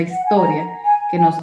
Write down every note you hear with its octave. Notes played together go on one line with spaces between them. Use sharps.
F#5
G#5
A#5
G#5
G#5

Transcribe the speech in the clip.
historia que nos